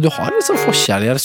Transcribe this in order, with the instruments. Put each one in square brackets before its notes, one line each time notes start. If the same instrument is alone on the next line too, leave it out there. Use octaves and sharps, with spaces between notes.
[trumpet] C#4
[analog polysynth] D3 [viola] F#4 G#4 [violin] A#4 C7